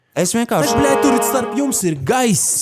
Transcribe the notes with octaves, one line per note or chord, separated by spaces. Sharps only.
G#3 A#3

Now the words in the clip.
Es vienkārši. Blē, tur starp jums ir gaiss.